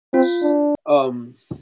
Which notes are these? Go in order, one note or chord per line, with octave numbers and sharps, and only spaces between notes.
C4 F4
D4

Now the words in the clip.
um,